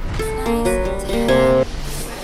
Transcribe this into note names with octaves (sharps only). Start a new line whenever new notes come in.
A4
A#3
F#3 B4
G3
G3 A#3
C3 G#5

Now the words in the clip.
nice